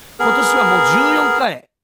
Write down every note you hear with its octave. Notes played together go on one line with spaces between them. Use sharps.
B3 G#4 A#4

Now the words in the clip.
今年はもう14回、